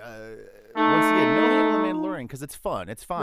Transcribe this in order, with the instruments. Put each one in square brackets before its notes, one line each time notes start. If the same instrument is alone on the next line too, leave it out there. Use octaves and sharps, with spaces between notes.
[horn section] A3 [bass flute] D#4